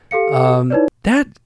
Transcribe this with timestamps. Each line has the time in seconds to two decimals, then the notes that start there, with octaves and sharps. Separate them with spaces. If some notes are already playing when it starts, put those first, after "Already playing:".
0.11 G4 A4 F5 C#7
0.70 D#4 E4 B4 C#5 D5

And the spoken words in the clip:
Um, that